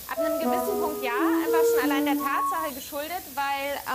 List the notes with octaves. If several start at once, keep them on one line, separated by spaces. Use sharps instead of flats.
E5
B3
G#4
E4
A#4
D4
C#6